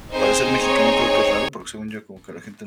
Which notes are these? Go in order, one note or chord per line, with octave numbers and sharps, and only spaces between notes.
C4 D#4 G#4 C5
C#5